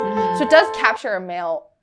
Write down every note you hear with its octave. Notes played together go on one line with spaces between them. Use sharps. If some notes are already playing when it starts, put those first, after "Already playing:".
Already playing: A4 C5
A4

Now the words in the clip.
Mhm. so it does capture a male